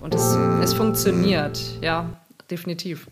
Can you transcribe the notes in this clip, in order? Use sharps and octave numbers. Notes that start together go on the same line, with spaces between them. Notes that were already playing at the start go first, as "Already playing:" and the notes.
A#2 F3 A3 G4 A4 C5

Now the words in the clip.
Und es, mm, es funktioniert, mm. ja, definitiv.